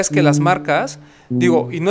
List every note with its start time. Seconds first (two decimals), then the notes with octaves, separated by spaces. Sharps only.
0.11 D3
1.30 B2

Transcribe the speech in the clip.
es que las marcas, digo, y no